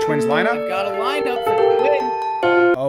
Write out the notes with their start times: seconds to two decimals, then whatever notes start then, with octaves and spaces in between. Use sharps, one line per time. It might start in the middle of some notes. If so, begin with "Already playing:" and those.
Already playing: A4
0.09 A#3
0.31 D5
0.52 D5
0.72 F5
0.94 G4
1.15 A#4
1.36 F5
1.46 A4
1.58 G4 A#4
1.79 A5
2.00 A5
2.22 A5
2.43 F4 C5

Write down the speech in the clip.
Twins lineup? I've got a lineup for the Twins. Oh